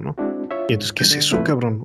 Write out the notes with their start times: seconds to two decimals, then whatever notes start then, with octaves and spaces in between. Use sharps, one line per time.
0.18 G#3 C4 D4 E4 F#4
0.51 F4 C#5 E5
0.69 G#2
0.99 E2 G2 G6
1.11 D3
1.31 C2 F2 A#2 A3 E4 B4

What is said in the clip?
¿no? Y entonces, ¿qué es eso, cabrón?